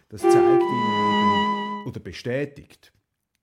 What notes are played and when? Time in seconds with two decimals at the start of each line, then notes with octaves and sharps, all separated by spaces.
0.21 F4 G4
0.65 G#3 B5